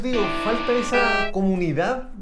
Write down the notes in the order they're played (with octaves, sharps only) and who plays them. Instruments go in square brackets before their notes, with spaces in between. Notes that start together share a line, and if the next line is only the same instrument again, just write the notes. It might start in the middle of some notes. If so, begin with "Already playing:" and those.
[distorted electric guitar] D#3 C4 [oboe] D4 [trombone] E4
[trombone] G#3 [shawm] G4 [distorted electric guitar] E5